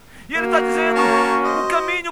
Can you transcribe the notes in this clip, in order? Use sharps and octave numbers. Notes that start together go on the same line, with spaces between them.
A#3 F#4
C#4 C#5 A5 A#5
C5 D#5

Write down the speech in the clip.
e ele está dizendo: o caminho